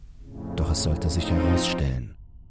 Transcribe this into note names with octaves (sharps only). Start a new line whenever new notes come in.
F2 A2 C#3
F3 C4 D#4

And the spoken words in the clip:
Doch es sollte sich herausstellen,